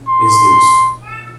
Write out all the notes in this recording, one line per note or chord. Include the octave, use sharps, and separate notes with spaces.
C6